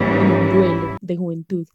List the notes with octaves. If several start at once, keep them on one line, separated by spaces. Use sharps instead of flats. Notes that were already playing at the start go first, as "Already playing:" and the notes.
Already playing: G#2 E3 G3 A#3 C#4
D#4
E4